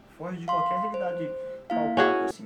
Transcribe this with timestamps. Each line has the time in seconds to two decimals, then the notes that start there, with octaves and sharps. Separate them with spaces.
0.48 F5 C6
0.94 C5
1.70 A#3 E4 F5
1.97 C#4 E4 F#4 G#4